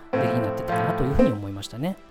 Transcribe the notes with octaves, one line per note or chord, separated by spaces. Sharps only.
A2 F3 C4
A2 F3
C4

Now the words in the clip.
出来になってたかなというふうに思いましたね。